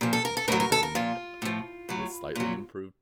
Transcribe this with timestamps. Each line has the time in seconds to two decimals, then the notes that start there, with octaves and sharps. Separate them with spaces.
0.01 A#2 F3
0.13 A4
0.25 A#4
0.37 A4
0.48 A2 A#4
0.52 F#3
0.60 A#4
0.72 A4
0.83 A#4
0.95 A#2 F3 F4
1.42 A2 F3
1.89 A2 F#3
2.35 A#2 F#3